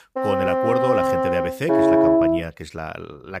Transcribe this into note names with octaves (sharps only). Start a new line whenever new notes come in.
C4
C#3 E4